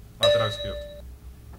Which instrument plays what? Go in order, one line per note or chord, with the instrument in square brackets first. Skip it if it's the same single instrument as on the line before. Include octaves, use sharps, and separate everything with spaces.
[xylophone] D5